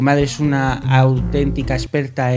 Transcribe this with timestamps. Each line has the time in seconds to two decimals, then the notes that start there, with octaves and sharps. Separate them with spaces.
0.21 A#3
0.44 D#3
0.68 C#4
0.83 C3
1.17 A1 F3
1.60 A1 E4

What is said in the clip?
madre es una auténtica experta